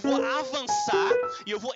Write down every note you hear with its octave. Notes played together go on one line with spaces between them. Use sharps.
C#4
C5
G#5
G4
B4
E6